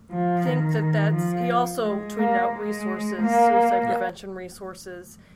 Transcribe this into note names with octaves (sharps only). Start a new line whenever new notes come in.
F3
D#3
F3
G#3
A#3
G#3
A#3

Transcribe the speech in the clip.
think that that's. He also tweeted out resources, suicide Yeah. prevention resources.